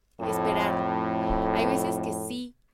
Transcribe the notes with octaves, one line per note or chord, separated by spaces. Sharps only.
F2 A2